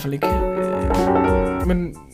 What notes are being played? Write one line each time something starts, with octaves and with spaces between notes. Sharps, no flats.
F#3 A4
F#3
F#3
F#2
F#2 A4
F#4
F#2 G4
A4
F#2 A#4